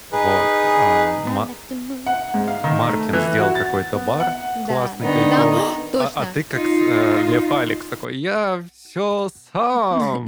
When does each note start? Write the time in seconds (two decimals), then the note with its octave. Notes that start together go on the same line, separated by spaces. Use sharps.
0.12 D#4 G#4 B4
2.07 F#5
2.34 G#2
2.48 F5
2.64 D#3
2.89 A3
3.13 E3
3.38 F#4
3.55 A6
3.93 B3
4.20 F#5
5.02 D3 D#3 B3 D#4
6.52 D#4 F4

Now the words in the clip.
вот, а, like move move. Мартин сделал какой-то бар Да, классный, да, кайфовый, Да, а- точно. А, ты как э, Лев Алекс такой, я все сам.